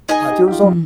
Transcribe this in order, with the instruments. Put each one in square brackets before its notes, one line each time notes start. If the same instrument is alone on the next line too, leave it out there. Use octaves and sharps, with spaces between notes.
[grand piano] D#4 [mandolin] G#4 D#5 G#5
[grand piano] G4
G4
F4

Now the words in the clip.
啊，就是说